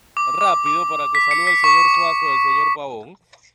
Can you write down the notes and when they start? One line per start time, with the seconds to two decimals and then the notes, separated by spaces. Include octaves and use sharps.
0.17 D6
0.41 D6
0.66 D6
1.15 B6
1.31 C#7
1.47 B6
1.64 C#6